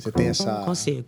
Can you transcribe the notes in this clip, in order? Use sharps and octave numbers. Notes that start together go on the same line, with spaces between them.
F2 D3 F3 B3
G3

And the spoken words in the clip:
Você tem essa. Consigo.